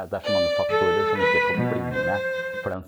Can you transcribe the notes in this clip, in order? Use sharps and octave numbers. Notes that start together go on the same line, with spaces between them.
D5
A4
B4
B2
C5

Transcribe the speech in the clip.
er, det er, så mange faktorer som ikke får bli med, for den